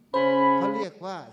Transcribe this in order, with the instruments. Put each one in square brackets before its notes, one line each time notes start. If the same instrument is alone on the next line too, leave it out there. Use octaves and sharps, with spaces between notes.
[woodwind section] C#3 C#4 [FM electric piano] C5 [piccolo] B5